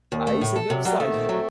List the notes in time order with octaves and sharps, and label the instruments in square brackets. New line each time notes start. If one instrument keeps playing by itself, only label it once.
[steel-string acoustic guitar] D#2 [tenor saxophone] D#3
[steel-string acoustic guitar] A3
A2
A4
[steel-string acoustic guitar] C3 [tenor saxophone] F#3
[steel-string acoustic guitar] F#3 [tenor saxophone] G3
[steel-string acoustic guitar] D#3 [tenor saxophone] A3
[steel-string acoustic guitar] C4
F#3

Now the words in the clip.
aí você vê upside, né?